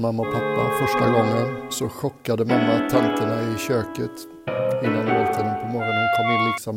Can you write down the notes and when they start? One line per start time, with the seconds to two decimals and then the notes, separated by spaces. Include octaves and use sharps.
0.23 D3 A3 G#4 C5 C#6
0.90 C3 B3
2.49 G#3 B3 C#4 D4 E4
2.93 C#4 D4 E4 G#4 B4
4.47 C2 B2 D5 D#5
4.84 A3 D4 B4
5.06 F#2 A2 A3 G4 F#5
5.81 F5
6.25 C#6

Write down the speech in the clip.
mamma och pappa, första gången så chockade mamma tanterna i köket innan måltiden på morgonen. Hon kom in liksom